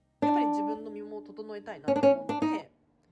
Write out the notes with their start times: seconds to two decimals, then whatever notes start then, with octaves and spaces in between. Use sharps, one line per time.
0.22 D4
1.88 C#4
1.96 D4
2.03 C#4
2.29 D4
2.42 D#4